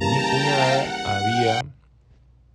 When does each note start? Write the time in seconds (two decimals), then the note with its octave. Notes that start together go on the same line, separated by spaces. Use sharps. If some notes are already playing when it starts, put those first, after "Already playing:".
Already playing: C#3 E3 G3 A#3 A5 A#5
0.13 G5
0.42 F5
0.70 F#5
1.28 G5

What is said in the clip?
Mi cuñada había